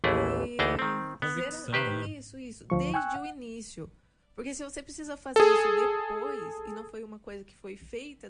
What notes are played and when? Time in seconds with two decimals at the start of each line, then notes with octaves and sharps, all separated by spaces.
0.04 A1 D#2 E3 A3 E4 G#4
0.59 D2 E3 D#4 G#4 G5 A5
0.79 D#3 C4
1.22 B3
1.73 D#3 G4 B4 C5
2.70 D2 F3 C#6
2.94 G5 G#5 C#6 E6 F#6
3.16 F#5
5.36 G#4 A4